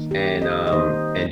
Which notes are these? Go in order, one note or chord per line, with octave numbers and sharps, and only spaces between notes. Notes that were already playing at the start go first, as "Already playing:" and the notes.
Already playing: D#3 A#3 D#4
G4
D#5
D#5
D#3 A#3 D#4 C5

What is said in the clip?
and um, and